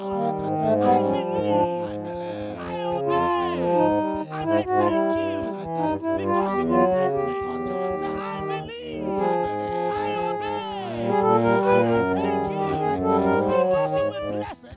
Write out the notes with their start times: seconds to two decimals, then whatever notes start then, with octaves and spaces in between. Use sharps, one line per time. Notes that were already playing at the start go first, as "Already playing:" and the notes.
Already playing: G3
0.12 D#3 A#3
0.36 G#2
0.58 G#2 A3
0.81 G3 B3
1.03 F3 C#4
1.26 G#2
1.48 F3 D4
1.71 G#2
1.94 F3
2.17 G#2
2.39 F2
2.61 F3
2.84 C#3
3.06 F2 F4
3.29 F2
3.52 F3
3.74 G#2 D#4
3.97 G3
4.20 D#3
4.42 G#2 E4
4.64 G#2 F#4
4.76 F4
4.87 G3 E4
5.10 G2
5.33 G3
5.55 E3
5.78 G2 D#4
6.00 G2 E4
6.23 G3 F4
6.46 E2 G4
6.68 F#3 F4
6.91 C#3 F#4
7.13 E2 G4
7.36 E2
7.59 F#3
7.81 D#2
8.04 G3
8.26 D#3
8.49 D#2
8.72 D#2
8.95 G3
9.17 F3 G#4
9.39 G#2
9.62 F3
9.85 G#2
10.07 F3
10.29 G#2
10.53 G3
10.75 A#2
10.98 G3
11.08 G#4
11.20 A#2 A4
11.42 G3 A#4
11.65 A#2 B4
11.88 F#2 A#4
12.11 G3
12.22 G#4
12.33 D#3
12.56 F#2 G4
12.78 F#2 G#4
13.01 G3 A4
13.23 G#2 A#4
13.46 F#3 C5
13.69 D#3 C#5
13.91 G#2 C#5
14.14 G#2 D5